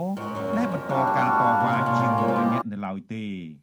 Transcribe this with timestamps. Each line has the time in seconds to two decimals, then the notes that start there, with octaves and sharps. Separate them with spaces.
0.16 G#2 C#4 F#4 A#4
0.35 F#2
0.53 F2
0.71 F2
0.89 F#2 G3 A#3 D4 F#4
1.07 G2
1.26 G#2
1.60 C3 A#3 C#4 F4 A#4
1.73 B2
1.86 A#2
1.99 A2
2.18 A#2
2.28 B2
2.35 A#2 E4 G4 C5 D#5